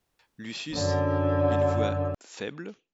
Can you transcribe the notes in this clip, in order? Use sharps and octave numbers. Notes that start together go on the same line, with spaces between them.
F#2 D3